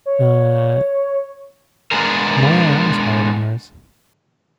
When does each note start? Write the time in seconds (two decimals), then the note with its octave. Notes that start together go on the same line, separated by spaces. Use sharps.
0.06 C#5
1.91 G#3 B3 D4 G#4 A#4